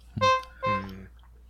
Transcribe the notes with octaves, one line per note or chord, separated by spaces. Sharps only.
C5
C5